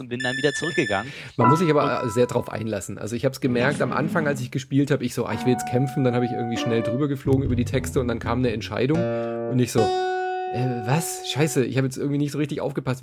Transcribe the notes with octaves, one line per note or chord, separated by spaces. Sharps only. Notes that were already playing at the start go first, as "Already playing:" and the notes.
A6
B5 E6
F2 A2 G#3
D2 A#3 F#5 A#5
D4 F4 D5
F2 A#2
G2 D3
E2 C#3
F2 B3
F2
F#2
A#2
F#4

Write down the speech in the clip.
Und bin dann wieder zurückgegangen. Man muss sich aber sehr drauf einlassen. Also ich habe es gemerkt am Anfang, als ich gespielt habe, ich so, ah, ich will jetzt kämpfen, dann habe ich irgendwie schnell drüber geflogen über die Texte und dann kam eine Entscheidung und ich so, äh, was? Scheiße, ich habe jetzt irgendwie nicht so richtig aufgepasst.